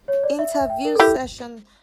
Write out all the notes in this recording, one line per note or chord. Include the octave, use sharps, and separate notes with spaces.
C#5
D5
E5
E5
G5
A#4
E4 G4 A4